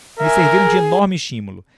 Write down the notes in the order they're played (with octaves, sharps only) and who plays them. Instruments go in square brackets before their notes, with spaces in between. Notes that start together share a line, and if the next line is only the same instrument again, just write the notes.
[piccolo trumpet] A#4 [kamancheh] E5 G#5
[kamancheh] G#4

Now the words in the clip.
me serviram de enorme estímulo.